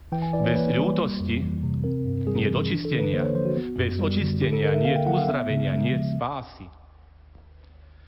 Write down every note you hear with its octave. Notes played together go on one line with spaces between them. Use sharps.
E3 G5
G#5
E3 D5
C#5
A#3 B4
G3
G3
F2
E3
C3
C4 A#4
G2
G3 G#4
E3
D4
A4
D3
B4
A#3 C5
C#5
F3 C5
F#4
B3
F#2
G3
D3
D3 G4
A4
D3 A#4
E5
A#3 F5
G5
F#3 F#5
F5
B3 E5
C#3
G#3
F3